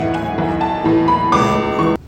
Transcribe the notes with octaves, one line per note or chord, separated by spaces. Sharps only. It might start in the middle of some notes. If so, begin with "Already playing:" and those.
Already playing: B1 A2 E3 E5 F#5
G#5
B1
A5
A2 E3
B5
C#2 D6
E3 C#6